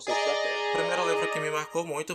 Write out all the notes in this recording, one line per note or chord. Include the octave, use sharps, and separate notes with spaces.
G#4 D5 D#5 A#5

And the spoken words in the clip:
Centro da Terra. O primeiro livro que me marcou muito